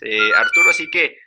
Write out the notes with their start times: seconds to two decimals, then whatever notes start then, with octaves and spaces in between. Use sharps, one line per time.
0.19 F6
0.30 F6
0.41 F#6
0.53 D7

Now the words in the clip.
eh, Arturo. Así que